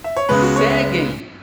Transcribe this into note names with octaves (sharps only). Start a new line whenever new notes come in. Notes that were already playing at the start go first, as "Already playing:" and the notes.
E5
C#5
C#2 C#3 G#3 B3 B4
F#4
C#5
E5